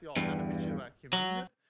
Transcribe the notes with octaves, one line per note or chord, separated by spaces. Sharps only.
E2 G2
F#3